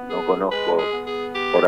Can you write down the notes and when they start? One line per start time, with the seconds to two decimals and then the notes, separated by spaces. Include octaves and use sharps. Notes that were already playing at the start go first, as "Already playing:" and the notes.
Already playing: B3
0.09 G#4
0.51 G#3 B4
0.78 G#4
0.93 B3
1.06 G#4
1.34 G4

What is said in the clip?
no conozco por